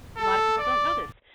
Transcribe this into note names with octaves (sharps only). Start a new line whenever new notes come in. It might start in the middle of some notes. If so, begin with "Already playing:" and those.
A4
D5